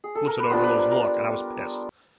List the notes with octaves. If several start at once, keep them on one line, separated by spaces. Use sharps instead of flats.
G#4
A4
A#4
B4
G3 B3 D4 F4 C5
B4
A#4
A#4